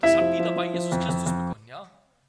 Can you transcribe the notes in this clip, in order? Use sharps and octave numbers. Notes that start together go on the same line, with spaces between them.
F1 E4 E5
F3
F3
F3
F3
F2
F2
F2